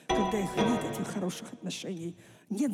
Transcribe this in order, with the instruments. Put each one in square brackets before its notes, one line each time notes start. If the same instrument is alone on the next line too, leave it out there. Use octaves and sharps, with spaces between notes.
[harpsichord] C4 F#4 B4 E5
A2 A#3 D#4 A#4 G#5 C#6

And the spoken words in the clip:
когда их нет, этих хороших отношений, нет